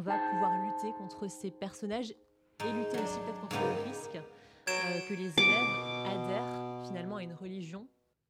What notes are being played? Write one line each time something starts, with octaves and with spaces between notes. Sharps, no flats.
D#4 G#4 C5 G5 A5
G#2 D#4
F#3 D4
G#2 C#3 A#3 B3 D#4 G4
F#3 G#6 D7 E7
B2 D6